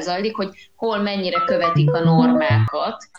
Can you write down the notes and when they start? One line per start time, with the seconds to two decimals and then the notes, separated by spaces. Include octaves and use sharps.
1.35 E6
1.49 C5
1.64 D6
1.75 D3
1.88 B4
2.05 E3
2.18 B3
2.35 D#5
2.50 A2